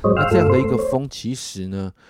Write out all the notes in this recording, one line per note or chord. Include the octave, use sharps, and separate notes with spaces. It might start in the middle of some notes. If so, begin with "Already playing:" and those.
G#2 F#3 G#3 C5 C#5 D#5
F5 G5 C6 E6 F6
G2 A3 F4 A4 E6
C5 C6
A3
C5 C#5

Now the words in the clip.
那这样的一个风，其实呢